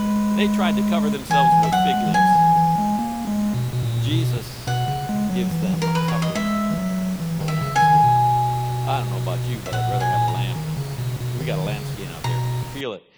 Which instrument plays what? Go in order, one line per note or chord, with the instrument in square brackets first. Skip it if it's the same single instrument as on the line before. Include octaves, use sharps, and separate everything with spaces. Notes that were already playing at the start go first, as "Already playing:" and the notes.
Already playing: [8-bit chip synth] G#3 [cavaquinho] B4
[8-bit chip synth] E3 [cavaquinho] G#5
[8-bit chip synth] E3
[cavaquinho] E5
[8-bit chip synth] F#3 [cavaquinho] F#5
[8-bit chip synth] G#3
E3
[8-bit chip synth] F#3 [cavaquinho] G#5
[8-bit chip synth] E3
E3
G#3
A#3
G#3
B2
B2
A#2
B2
[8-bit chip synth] B2 [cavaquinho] F#5
[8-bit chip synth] C#3
G#3
F#3
E3
F#3
E3
[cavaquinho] A#4
B4
C#5
D#5
[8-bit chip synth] G#3 [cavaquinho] E5
[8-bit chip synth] E3
F#3
E3
D#3
[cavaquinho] E5
[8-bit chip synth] C#3
[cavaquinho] G#5
[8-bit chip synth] D#3
B2
[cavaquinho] E5
[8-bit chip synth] A#2 [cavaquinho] F#5
[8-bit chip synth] B2
[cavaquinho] G#5
[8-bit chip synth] A#2
[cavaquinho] A#5
[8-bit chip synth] B2
D#3
C#3
B2
B2
D#3
C#3
[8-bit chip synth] B2 [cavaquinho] A#5